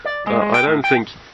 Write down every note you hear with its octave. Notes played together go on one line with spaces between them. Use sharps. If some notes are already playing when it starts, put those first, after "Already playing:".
D5
G#3
G#3
G5
A2
G5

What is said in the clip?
uh, I don't think